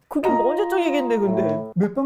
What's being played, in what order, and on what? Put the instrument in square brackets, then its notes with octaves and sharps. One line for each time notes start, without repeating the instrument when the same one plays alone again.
[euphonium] F4 [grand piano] D#5 A#5
[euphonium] A2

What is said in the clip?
그게 언제적 얘기인데 근데. 몇백